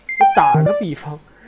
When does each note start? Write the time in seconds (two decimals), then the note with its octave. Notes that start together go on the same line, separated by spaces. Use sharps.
0.09 C7
0.21 G5
0.35 G#5
0.55 D#3
0.66 D5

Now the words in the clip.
我打个比方，